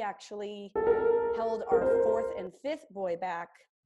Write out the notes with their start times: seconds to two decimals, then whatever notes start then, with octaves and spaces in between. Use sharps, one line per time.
0.76 A4
0.87 A#4
1.72 A#4
1.81 C5